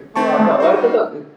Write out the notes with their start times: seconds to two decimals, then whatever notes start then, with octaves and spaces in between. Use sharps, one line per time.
0.16 A3 C4 A5 C#6
0.60 G3 D#4 F#4 C5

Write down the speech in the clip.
時は、じゃあ割とじゃあ